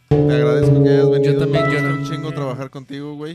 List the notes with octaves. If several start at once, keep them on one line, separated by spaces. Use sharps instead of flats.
D3
C#3
E5